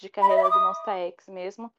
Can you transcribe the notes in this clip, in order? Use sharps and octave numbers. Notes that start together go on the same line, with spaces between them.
B5
D#5
E5
D6
D#6